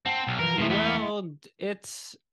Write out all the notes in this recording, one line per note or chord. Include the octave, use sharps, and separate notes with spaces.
C4 F#5 A5
B1
E3 F3 A#4
C3 F3 G#3 A3 E4
E2 B3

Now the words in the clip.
Well, it's,